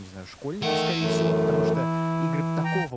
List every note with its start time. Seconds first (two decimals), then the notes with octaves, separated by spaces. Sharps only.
0.62 D#3 E3 A3 F#5
0.99 F#2 A2 A3
1.73 E4
2.64 G5 A#5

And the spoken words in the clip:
не знаю, школьников, скорее всего, потому что игры такого